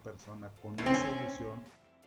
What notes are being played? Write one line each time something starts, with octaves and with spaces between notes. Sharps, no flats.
A2
C4
C#4